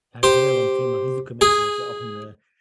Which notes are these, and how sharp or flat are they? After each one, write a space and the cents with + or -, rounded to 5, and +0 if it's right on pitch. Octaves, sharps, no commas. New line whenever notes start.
G4 +0 C5 +0
G#4 +0 G#5 -20